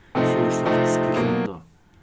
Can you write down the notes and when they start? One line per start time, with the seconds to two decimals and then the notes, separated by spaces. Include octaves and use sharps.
0.15 C3 F3 A3 C4 D#4
0.66 C3 F3 A3 C4 D#4
1.15 B2 F#3 A#3